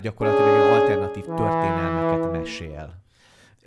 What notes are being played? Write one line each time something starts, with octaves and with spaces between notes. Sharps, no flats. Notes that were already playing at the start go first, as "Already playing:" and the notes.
C#4 D4 G#4
E3